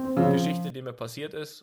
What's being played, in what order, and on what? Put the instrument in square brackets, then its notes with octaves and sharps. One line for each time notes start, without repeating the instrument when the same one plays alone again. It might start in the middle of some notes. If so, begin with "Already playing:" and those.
Already playing: [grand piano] C4
[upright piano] C#3 [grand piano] F3